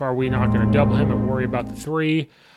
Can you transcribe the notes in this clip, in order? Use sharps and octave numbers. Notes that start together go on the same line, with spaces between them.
A1 D#2 G#3 A#3 C4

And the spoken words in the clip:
Are we not going to double him and worry about the three?